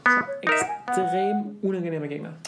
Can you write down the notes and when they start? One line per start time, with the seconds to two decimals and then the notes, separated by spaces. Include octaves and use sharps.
0.06 B3 B4
0.27 C#5
0.47 D#4 A#4 D#5 E5
0.59 F#5
0.68 G#5
0.88 B3 F#5